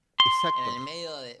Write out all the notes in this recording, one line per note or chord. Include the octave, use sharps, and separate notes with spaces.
C6